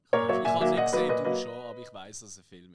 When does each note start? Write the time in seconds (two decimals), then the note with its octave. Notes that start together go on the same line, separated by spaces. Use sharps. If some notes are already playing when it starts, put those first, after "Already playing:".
0.13 A#2 A#4 C#5
0.29 F#3 A#3 C#5 E5
0.45 A#2 E5 G#5
0.61 F#3 A#3 E5 G#5
0.77 A#2 D#5 F#5
0.93 F#3 A#3 B4 D#5
1.09 A#2 B4 D#5
1.25 F#3 A#3 B4 D#5